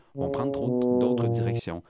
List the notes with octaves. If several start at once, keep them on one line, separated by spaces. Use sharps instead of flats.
C#3
B2
A#2